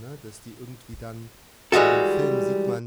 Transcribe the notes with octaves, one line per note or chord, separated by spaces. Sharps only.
E3 G3 G#3 F#4 A4